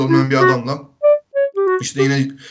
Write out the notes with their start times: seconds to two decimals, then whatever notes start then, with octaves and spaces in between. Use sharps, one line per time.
0.09 E4
0.41 F#4
1.03 D5
1.35 C#5
1.56 G4
1.67 F#4
1.99 G4